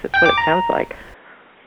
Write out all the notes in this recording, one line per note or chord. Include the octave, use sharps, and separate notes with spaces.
G5
D6
A#5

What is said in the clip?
That's what it sounds like.